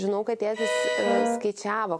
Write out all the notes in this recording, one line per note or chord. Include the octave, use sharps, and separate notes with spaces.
B4 D#5 B5
A#3